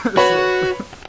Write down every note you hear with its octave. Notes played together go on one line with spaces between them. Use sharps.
F#4 B4 C#5 B5